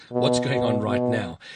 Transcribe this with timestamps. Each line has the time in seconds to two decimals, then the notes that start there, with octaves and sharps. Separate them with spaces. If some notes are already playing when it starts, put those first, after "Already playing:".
0.12 B2
0.50 B2
0.88 B2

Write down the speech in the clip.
what's going on right now.